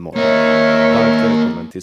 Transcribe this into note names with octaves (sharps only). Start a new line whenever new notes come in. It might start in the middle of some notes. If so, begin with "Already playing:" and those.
A#3 A#4 C#5 D#5 E5